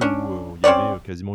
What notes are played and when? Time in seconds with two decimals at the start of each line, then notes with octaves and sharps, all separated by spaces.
0.01 C#4 D4
0.64 C4 C#4 C#5 D5